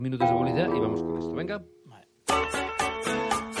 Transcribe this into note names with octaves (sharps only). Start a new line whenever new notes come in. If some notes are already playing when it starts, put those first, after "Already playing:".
E2 F4 F5 G5
F4 G#4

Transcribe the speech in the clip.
minutos de publicidad y vamos con esto. Venga.